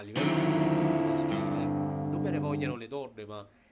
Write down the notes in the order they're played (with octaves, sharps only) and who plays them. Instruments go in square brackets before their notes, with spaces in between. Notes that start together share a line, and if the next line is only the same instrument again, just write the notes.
[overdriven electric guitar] D3 C4 [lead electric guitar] D#3 F#3 [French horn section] E4 F4
[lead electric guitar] G2